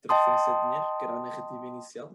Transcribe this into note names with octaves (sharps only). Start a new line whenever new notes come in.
D#5 G5 A5 C6 D#6